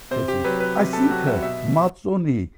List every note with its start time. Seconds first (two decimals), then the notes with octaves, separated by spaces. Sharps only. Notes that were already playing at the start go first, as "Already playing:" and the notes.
0.11 C3 C5
0.28 G4
0.44 F#3 B4
0.60 B4
0.77 C3
0.93 A4
1.03 G4
1.10 F#3 F#4
1.26 E5
1.42 B2 E5